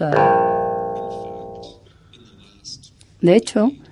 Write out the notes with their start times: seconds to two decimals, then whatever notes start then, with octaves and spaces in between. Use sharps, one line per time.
0.12 A#1 G2